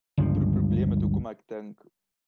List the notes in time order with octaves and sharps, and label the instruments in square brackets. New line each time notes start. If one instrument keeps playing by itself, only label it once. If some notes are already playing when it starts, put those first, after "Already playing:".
[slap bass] G1 C#2 G2 F3